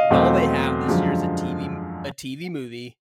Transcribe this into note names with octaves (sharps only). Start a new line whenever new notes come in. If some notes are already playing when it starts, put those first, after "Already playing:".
Already playing: D#5 F5
E2 B2 F#3 A3 C4
F#2 D3 F3 G#3